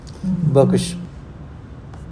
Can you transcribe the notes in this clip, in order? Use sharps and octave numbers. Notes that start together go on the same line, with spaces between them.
F#3
F3
D#3
F3
F#3
F3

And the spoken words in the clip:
ਬਖਸ਼